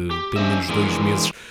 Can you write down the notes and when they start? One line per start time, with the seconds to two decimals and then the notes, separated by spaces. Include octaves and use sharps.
0.11 G4
0.36 C#4 D4 F4 C5 D#5 E5
0.68 E3 G#3 B3 D4 A#4